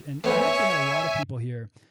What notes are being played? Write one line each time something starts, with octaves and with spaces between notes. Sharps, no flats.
A3 B3 C5 C#5 E5 G#5